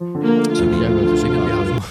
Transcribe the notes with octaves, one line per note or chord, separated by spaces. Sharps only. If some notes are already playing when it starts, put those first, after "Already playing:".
Already playing: F3
D3
A#3
A3
F4
D2
F3
D3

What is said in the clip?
So wie ja gut, singen wir auch so.